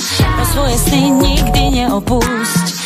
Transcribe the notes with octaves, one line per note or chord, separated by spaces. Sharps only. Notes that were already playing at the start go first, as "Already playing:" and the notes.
F#2
A2
G#2
A2
C#3
D3
E3
F#3
C#3
D3